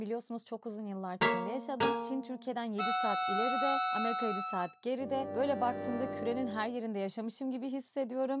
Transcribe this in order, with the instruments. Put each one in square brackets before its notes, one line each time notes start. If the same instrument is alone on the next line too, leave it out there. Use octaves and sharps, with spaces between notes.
[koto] A#3 C#5 E5
A#3 G#5
[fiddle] F#5 [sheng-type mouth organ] E6
[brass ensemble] G#1 G2 A#2 D#3 G4 D5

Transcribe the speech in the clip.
Biliyorsunuz çok uzun yıllar Çin'de yaşadım. Çin Türkiye'den 7 saat ileride, Amerika 7 saat geride. Böyle baktığımda kürenin her yerinde yaşamışım gibi hissediyorum.